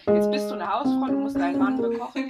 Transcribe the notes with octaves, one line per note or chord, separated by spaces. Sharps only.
G#3
C4
C#4
C#4
C#4
C4
A#3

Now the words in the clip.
Jetzt bist du eine Hausfrau, du musst deinen Mann bekochen.